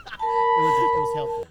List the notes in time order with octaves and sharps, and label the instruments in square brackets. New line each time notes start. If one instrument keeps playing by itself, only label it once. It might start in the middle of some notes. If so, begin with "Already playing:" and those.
[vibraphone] A#4 A5 [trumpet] B5